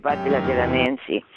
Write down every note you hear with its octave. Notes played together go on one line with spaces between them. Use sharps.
F#2 G4
D#3 F#3
E2 G4
C3 E3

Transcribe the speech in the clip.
patti lateranensi